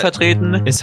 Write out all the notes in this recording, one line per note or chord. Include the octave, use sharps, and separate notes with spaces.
G#2